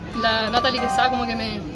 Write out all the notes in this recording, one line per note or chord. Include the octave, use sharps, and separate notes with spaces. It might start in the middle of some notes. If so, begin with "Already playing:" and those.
D6
D6
C5 D#5 F#5 G5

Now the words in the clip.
la Natalie Quesada como que me,